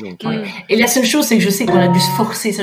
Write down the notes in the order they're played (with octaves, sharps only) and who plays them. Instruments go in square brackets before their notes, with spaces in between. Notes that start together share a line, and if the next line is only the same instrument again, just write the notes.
[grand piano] C#2 D5 A6 [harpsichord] F3 [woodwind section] F#3 [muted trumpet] A#5